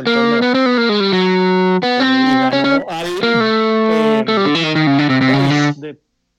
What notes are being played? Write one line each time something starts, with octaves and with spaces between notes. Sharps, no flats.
A#3
B3
C4
B3
A#3
G#3
G3
F#3
B3
C4
C#4
C#4
A#3
A3
A3
G3
D3
E3
D#3
D#3
C#3
D3
C3
C3
C#3
D3